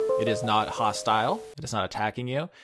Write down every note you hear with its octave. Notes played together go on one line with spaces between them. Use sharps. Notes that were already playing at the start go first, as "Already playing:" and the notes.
Already playing: A4
C5
D#5
F#5
A4
C5
D#5
F#5
A4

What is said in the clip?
it is not hostile. It is not attacking you.